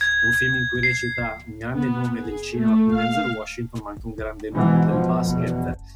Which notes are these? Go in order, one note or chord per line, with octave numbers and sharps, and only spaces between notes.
G#6
C7
B3
G#4
A3
F5
G#2 B2 E3
B2 F3
E2 B2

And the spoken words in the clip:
È un film in cui recita un grande nome del cinema come Denzel Washington, ma anche un grande nome del basket